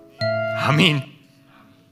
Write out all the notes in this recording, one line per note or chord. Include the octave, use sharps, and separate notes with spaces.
A2 E5 F5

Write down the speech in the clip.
Amin.